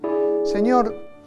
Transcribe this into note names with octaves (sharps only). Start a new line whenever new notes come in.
E4 G#4 D5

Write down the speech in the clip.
Señor,